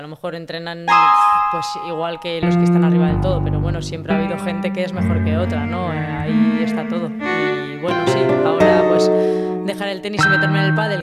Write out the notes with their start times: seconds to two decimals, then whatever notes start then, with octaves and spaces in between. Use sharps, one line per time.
0.88 G#5 A#5 C6 D#6 E6
2.43 F3
3.09 G1
4.10 G3
4.94 F#2 A2
5.41 A#3
5.85 D#3
6.26 A3 A#3
7.21 D4 F#4
7.88 F4 G5
8.07 C3
8.29 D4
8.60 F#3 D#4 A4 D#5
10.19 D#3 E6 G6